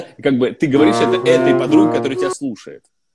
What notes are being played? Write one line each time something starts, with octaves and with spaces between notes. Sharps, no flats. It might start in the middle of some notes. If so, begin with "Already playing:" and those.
A#2 D#4
F#4
C3
F4
A#2 D#4
F#4